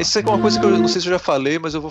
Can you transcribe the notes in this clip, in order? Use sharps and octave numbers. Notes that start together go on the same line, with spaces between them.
A2 F4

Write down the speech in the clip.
Isso é uma coisa que eu não sei se eu já falei, mas eu vou